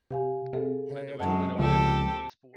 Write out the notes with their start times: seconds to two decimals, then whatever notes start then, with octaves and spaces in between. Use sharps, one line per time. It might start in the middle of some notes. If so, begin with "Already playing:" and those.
0.11 C3 G4 F5 G#5
0.53 C3 C4 G#4 A4
1.19 F#2 G#3 D#5 F#5 A5
1.59 C#2 F3 C4 G4 A4